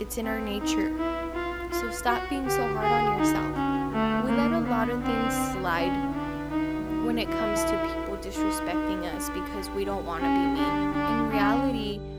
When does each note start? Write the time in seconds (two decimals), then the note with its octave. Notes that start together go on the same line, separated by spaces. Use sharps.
0.23 C4
0.60 D#4
0.97 E4
1.34 F4
1.71 F4
2.08 F#4
2.45 G4
2.81 G#4
3.18 D#4
3.56 C#4
3.92 A3
4.29 A#3
4.66 B3
5.03 C4
5.77 C#4
6.14 D4
6.51 D#4
6.87 D#4
7.25 E4
8.35 D#4
8.72 D#4
9.09 D4
10.20 C#4
10.57 D4
10.93 D4
11.30 C#4